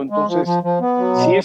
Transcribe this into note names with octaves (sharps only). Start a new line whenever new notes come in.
G#3
F3
F3
F3
B3
F#3
B2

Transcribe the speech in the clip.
Entonces, si es